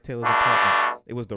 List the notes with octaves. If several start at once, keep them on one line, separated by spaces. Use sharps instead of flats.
G2 B2 A3 D4